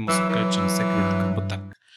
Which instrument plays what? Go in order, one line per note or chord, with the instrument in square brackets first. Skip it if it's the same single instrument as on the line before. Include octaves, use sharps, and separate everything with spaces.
[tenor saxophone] E3 [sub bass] F#3 [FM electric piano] E6
[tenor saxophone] E3
[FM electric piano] G2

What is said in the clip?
но се оказа, че навсякъде е такъв батак,